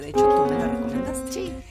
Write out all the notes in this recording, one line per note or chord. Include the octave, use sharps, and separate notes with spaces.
C4 G#4
C#4
B3
A#3
C4